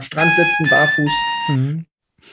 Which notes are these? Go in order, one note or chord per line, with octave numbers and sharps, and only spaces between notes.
G#5
A6
A#5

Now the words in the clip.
Strand sitzen, barfuß. Mhm.